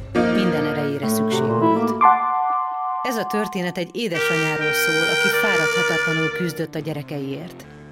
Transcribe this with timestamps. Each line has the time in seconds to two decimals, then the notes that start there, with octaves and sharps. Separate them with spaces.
0.15 F3 A#3 D#4
1.03 A2
1.31 C3 F#4
1.48 A#2
1.62 E4
1.76 A#3 D6
2.01 F#5 A5 C6 D6
4.14 G4 A#4
4.61 G5
5.33 D5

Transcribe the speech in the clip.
minden erejére szükség volt. Ez a történet egy édesanyáról szól, aki fáradhatatlanul küzdött a gyerekeiért–